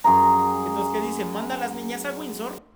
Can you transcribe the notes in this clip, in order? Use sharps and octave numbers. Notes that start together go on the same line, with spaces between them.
F#2 G#4 A#5